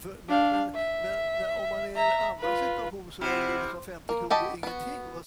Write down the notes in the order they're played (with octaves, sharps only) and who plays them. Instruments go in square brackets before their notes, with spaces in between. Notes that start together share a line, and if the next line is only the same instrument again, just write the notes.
[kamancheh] D4 F5
E5
E5 A#5
F4 B4
[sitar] C3 [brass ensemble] C4 F#5 [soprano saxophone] E4 [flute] F6
[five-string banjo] A#3
F#4 G4 D#5 A5 B5
B3 F#4